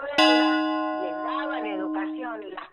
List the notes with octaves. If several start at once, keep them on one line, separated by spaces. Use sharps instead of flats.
D#4 D#5 F#5 C6